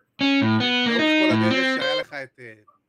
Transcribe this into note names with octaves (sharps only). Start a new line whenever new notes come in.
C#4
A2
B3
A#3
D#4
A2
C4
C5